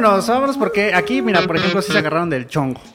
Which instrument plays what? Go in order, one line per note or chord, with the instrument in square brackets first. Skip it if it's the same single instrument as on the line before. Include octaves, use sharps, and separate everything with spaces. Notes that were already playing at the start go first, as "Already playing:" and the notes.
Already playing: [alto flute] A#3
C#4
A#4
G#4
G#4
F#4
[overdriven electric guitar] F#3 [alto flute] G#4
[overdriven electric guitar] F#3
F3
[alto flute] G#4
[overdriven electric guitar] D#3 [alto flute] F#4
[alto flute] G#4